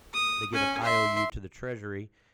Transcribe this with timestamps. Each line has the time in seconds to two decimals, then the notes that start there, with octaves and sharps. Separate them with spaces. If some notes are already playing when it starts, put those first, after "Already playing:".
0.14 D#6
0.53 C#4 G#5
0.83 E5 C6